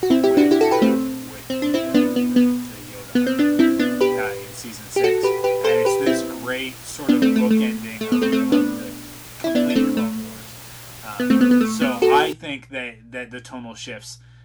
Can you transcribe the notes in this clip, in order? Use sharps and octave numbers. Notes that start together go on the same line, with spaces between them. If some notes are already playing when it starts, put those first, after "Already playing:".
F#4
C4 E4
E4 G4
D4 F#4
E4 G4
F#4 A4
G4 B4
A3 C4
C4
D4
C4 E4
B3 D4
B3
B3
B3
C4
B3 D4
C4 E4
B3 D4
G4 B4
G4
F#4 A4
G4 B4
G4 B4
A4 C5
G4 B4
C4 E4
B3 D4
A3 C4
A3
A3
A3
B3
A3 C4
A3 C4
B3 D4
E4
B3 D4
D4
A3 C4
A3
B3
A3 C4
B3
B3
A3
B3
F#4 A4